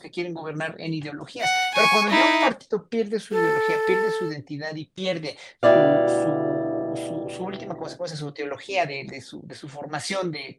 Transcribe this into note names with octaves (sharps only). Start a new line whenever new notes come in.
F#5
G#5 C#6
D#4 E4
A4
D2 B2 G3 E4 D5 F5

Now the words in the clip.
que quieren gobernar en ideologías. Pero cuando ya un partido pierde su ideología, pierde su identidad y pierde su, su, su, su última consecuencia, su teología de, de su, de su formación, de